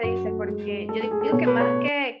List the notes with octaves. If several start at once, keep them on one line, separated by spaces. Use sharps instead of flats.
F#2 F#4
A3
G#3
G#3
A3 A4
A4
A3 G#4
A4
B2 C#5
B4
A3
C#5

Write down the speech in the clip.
dices, porque yo digo que más que,